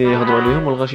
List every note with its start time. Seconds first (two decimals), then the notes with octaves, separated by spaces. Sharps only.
0.04 G3
0.11 A3
0.18 G#3
0.25 B3
0.32 F#3